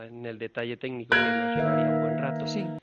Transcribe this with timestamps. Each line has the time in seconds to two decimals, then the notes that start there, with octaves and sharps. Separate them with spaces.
1.12 A#3 F#6 G#6 D7
1.56 D#3 B4 E5